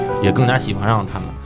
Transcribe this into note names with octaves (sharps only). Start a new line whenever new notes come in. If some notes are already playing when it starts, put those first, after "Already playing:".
Already playing: B2 F#3 F#4 G4
B4
C#3 E3 G3 F#5
F#5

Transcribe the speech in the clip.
也更加喜欢上他们，